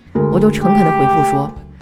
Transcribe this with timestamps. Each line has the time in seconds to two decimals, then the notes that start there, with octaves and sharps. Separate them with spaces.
0.15 D2 G#3 A#4
0.63 G4